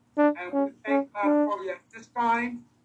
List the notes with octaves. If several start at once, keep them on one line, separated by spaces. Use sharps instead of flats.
D4
C#4
C#4
D4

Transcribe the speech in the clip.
And we thank God for you. At this time,